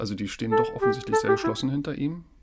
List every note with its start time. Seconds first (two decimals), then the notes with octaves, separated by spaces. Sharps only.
0.52 A4
0.82 G4
1.13 A4
1.29 G4
1.44 E4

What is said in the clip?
Also die stehen doch offensichtlich sehr geschlossen hinter ihm.